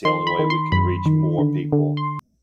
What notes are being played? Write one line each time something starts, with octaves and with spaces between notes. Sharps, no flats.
D#3 C6
B5
D#3
C6
F#2 B5
D#3
D3
D3
C6